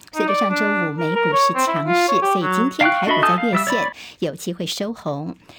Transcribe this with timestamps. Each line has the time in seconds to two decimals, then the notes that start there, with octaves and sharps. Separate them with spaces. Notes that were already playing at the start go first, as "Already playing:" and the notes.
0.15 D#4
0.28 D5
0.50 D4
0.98 A#4
1.16 A#4
1.33 C#5
1.55 C4
1.67 E4
1.86 F4
2.08 C#5
2.22 G4
2.42 F#3
2.81 F5 G5 C#6 F#6
3.07 D4 F#4 D#5 E5 B5
3.23 A4 G#5 A5 D#6 G6
3.38 F5
3.53 G3 E5 E6
3.67 C#5 D5 B5